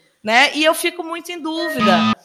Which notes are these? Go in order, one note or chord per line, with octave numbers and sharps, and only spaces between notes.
D#5
A2 D#6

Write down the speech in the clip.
né? E eu fico muito em dúvida.